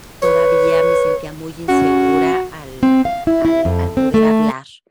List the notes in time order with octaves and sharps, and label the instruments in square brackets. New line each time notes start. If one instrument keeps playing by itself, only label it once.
[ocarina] B4 [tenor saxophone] C#5
[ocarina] C#4 [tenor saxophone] F#4
[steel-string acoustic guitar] C4
F5
E4
E4
F2
C4
A3